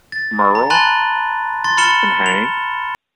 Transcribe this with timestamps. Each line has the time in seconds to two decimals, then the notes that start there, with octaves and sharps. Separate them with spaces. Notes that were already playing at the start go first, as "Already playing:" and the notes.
0.12 A6
0.55 A#5
0.70 G#5 A5 B5 C6 F#6 A6
1.64 C6 A6
1.77 B5 F6 A6 C#7 E7 G7
2.26 F7